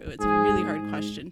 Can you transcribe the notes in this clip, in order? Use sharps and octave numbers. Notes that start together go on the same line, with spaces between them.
G#2 G#4
G#2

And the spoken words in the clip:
It's a really hard question